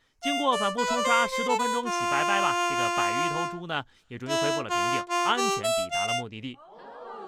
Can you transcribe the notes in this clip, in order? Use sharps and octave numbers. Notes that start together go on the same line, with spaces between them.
F5
D5
B4
E5
D5
C5
C5
A4
B4
F4
E4
F4
F4
G4
E5
F5
F5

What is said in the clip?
经过反复冲刷十多分钟，洗白白吧，这个百余头猪呢，也终于恢复了平静，安全抵达了目的地。